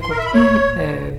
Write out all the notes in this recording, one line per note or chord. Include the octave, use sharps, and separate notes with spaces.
C6
A#4
E5
B5
C#5